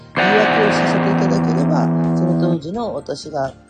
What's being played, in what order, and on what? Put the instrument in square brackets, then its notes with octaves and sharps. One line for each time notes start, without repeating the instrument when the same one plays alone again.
[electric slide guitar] E2 C5 D5 F#5